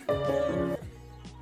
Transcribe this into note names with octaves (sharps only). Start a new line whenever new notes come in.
C#3 D5
C#4
F3